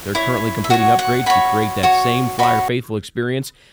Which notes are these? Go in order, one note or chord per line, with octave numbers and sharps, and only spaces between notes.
E4 C#5
E5
F#4 C#5 F#5
F#5
F#4 C#5 B5
F#4 C#5
F#4 C#5 B5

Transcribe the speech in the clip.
They're currently completing upgrades to create that same Flyer Faithful experience